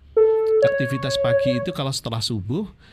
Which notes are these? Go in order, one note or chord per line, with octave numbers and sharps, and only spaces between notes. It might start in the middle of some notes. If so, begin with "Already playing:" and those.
A4
C#5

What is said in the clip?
Aktivitas pagi itu kalau setelah subuh